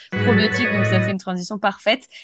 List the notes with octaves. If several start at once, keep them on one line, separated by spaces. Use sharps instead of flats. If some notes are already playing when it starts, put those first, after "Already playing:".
G#2 F#3 B4
A4
B4
C#5
D#5
A2 F#3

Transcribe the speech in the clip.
probiotique, donc ça fait une transition parfaite.